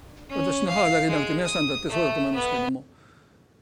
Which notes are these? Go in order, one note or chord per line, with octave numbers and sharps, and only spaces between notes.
C#4
F5
G#3
D#6
A3
B3